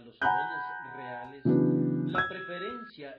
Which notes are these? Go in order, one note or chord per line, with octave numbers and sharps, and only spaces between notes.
F#5 G#5 A#5 B5 F#6 G6
C#3 E3 F#3 B3 D4
E6 G#6